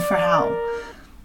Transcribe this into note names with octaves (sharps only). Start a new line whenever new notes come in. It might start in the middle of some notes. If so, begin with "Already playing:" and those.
Already playing: D5
A#4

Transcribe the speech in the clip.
verhaal.